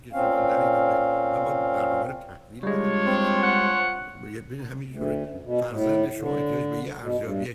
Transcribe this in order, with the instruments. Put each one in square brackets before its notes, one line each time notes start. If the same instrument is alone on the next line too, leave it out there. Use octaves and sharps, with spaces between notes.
[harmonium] A#2 C4 C#4 F5
[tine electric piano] G3 G#3 [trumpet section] D4 F4 C#5
[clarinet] C4 [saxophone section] C5
[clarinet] F#5
[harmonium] D2
F#2
B2
A2
D3
B2
G2